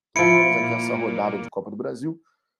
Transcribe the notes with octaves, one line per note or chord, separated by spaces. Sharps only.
F3 E4 C#7 D7
A#2 A#3